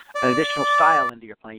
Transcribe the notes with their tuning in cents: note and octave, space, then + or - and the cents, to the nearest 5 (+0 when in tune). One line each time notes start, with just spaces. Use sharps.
D5 -15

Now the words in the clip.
an additional style into your playing.